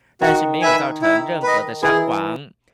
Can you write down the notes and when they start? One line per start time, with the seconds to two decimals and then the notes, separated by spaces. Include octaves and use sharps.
0.21 D#3 F#4
0.62 B4 E5 G#5
1.02 E4
1.43 B4 D#5
1.83 E3 G#4